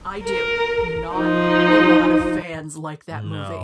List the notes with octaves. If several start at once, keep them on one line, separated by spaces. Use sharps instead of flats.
A#4
F3 D#4